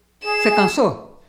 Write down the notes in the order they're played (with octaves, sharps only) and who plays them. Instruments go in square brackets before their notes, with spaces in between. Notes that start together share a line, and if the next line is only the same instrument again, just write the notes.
[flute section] G#4 [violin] E7